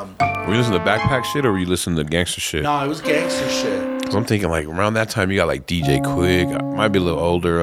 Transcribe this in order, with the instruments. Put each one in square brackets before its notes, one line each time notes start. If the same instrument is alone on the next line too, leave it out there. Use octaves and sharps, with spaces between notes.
[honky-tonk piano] G1 D6 D7 [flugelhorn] A3 [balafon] F5
[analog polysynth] G#5 C6 C#6
[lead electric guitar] C4 D4
[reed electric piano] C#3 F5 [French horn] C#4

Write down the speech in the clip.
um, Were you listening to backpack shit or were you listening to gangster shit? no, it was gangster shit. Cause I'm thinking like around that time you got like DJ Quik. Might be a little older.